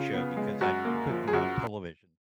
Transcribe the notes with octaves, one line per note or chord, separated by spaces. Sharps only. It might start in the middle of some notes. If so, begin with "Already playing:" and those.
Already playing: C#3 F4
B3
G#3
F#2 F#4
A#3
F3
G#4
F#2 F#4